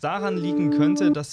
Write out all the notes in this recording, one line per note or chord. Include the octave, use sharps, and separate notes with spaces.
A4
E4
D4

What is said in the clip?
daran liegen könnte, dass